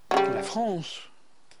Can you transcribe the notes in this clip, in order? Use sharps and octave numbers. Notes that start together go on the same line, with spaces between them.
C#3 F#3 G3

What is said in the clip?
la France